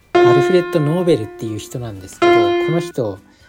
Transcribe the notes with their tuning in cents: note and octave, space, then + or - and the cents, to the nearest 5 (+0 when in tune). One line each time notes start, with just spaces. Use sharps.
F4 +20
F4 -5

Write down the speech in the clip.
アルフレッド・ノーベルっていう人なんですけどこの人